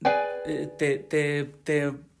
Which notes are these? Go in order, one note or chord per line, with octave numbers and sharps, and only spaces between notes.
G#4 B4 D5 G5 G#5